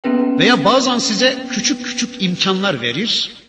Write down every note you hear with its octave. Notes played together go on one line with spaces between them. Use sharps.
A#3 B3 C#4 B4 G5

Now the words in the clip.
Veya bazen size küçük küçük imkanlar verir.